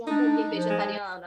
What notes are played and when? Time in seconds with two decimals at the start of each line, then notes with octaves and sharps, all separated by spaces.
0.07 D4 D#4
0.52 F3
0.70 G#3